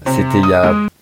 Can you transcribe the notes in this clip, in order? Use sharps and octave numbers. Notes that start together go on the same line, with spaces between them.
C3
D#6
G#3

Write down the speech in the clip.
C'était il y a